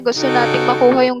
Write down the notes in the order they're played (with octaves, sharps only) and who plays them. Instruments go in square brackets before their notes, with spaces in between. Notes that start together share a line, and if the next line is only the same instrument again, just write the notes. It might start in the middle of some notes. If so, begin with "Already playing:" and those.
[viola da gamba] C#3 F#4 A4 [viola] D#4 G5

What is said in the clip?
gusto nating makuha yung